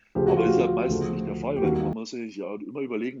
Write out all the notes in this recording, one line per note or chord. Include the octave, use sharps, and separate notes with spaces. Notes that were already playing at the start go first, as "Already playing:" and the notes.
D2 C#3 F3 G4
F#4
F4
F#4
D2 C#3 F3 A3
G4
D#2 D#3 G3 A#3 F#4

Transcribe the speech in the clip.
Aber das ist halt meistens nicht der Fall, weil man muss sich ja immer überlegen,